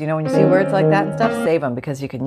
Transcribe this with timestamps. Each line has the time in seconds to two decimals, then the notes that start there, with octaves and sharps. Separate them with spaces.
0.25 C4
0.33 D#3 C#4
0.78 D#3
1.23 A#3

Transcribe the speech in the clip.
You know, when you see words like that and stuff, save them because you can